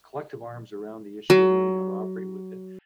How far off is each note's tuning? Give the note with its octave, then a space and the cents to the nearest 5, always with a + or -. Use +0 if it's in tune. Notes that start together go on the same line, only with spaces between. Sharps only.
F#3 +20